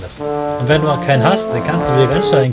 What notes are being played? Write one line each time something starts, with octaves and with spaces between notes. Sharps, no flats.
D3
F3
A3
F2
D3
G#4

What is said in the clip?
lassen. Und wenn du keinen hast, dann kannst du dir ganz schnell einen